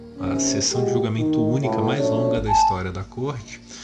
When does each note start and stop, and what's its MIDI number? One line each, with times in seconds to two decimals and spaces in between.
0.18 0.61 48
0.18 0.61 61
0.71 1.02 46
0.71 1.02 56
0.71 1.02 66
0.71 1.02 67
1.18 1.55 51
1.62 1.91 37
1.62 1.91 45
1.97 2.39 53
1.97 2.39 54
1.97 2.39 57
1.97 2.39 61
1.97 2.39 62
1.97 2.39 73
2.48 2.70 80
2.48 2.70 81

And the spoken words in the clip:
a sessão de julgamento única mais longa da história da Corte,